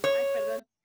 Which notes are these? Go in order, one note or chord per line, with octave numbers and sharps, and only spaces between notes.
C#5